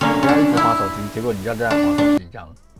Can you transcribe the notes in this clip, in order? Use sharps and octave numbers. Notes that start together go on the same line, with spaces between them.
D3 F#3 A#3 C#4
C#4
D4
E4
D4
D4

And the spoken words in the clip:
不要一直划手机，结果你就在划手机这样。